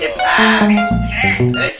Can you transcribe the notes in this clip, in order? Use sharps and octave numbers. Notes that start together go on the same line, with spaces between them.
F#5
A3
G#3
F5
A#1
G2
B2
F6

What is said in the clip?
and go. pie. Punch and pie. Punch